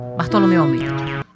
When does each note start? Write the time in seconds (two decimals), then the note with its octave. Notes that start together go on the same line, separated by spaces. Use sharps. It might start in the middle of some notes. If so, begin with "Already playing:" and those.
Already playing: B2
0.29 E4
0.80 C#3
1.07 C#3